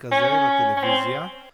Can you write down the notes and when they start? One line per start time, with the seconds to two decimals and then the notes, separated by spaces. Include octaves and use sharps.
0.11 C#4
0.76 C#4
0.83 C4